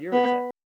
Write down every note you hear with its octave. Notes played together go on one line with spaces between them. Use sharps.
B3